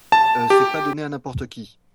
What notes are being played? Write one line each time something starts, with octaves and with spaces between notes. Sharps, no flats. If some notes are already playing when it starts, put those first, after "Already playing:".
A5
G4